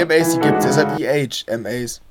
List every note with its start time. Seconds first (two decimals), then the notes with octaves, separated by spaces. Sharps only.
0.20 E3
0.41 G#3 D4 F#4 A4
0.63 C#3